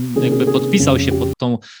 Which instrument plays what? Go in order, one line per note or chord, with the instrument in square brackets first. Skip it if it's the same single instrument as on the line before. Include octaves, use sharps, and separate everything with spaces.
[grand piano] C3 D#3 A#3 C#4 G#4
G#4
G#4
F2 C#3 G#3 C#4
G4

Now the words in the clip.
jakby podpisał się pod tą